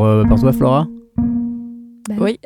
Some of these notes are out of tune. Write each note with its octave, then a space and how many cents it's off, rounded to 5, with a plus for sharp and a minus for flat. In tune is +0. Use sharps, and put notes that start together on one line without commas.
A#3 -5
A#3 +30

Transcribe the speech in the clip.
euh, par toi, Flora Oui,